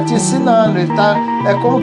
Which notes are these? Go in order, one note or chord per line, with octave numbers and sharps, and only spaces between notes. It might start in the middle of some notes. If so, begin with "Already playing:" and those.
Already playing: D#3 A5
F#3
A#3
D#3
A#3 A#5
A5
A#3 A#5
A#5
C3 B5
A#5
F3